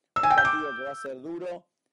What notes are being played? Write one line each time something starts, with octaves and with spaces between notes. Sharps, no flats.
E6
G#5
G5
G6
D6